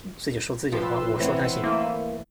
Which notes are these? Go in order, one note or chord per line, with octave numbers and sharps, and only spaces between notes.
F3 F4 G4 B4 C6 E6
E3 B3 C4 C#5
E3 A3 A#3